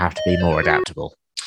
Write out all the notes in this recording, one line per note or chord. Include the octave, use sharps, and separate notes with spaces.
D#5
D5
C5
B4
F#4